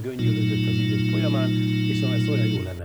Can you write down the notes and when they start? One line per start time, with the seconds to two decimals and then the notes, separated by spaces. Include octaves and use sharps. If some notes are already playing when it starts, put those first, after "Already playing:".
0.19 A#2 F#3 A3 D#4 F4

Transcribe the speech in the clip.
göngyölödött az idők folyamán, és mondom, ezt olyan jó lenne